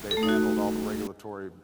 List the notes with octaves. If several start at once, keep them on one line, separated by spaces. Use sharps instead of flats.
A4
A3
D#4
F#4